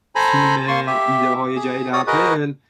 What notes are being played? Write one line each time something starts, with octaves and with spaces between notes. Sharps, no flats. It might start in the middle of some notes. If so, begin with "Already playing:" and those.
A4 C5 G#5 A#5 B5
A#3 C6 C#6
G4 E5
G#4
F#4 C#5 D5 D#6
F#4 G#4 A#4 B4 D#5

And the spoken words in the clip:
تیم ایده های جدید اپل